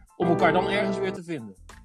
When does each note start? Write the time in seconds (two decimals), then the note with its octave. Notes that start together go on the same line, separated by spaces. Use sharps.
0.22 C2 B2 G3 G4
0.40 A4
0.57 G4
0.74 E5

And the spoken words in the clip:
Om elkaar dan ergens weer te vinden.